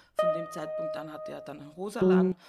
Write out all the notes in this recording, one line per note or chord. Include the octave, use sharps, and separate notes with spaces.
D#5
F#3